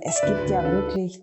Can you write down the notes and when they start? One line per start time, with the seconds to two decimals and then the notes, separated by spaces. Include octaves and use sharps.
0.08 E5
0.16 D5
0.23 D2 B4
0.44 D2
0.60 B4
0.65 D3 A4